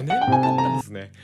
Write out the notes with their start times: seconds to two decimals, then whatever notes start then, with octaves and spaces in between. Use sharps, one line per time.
0.10 F#5
0.21 G5
0.27 C3 G#5
0.43 A5
0.58 A#5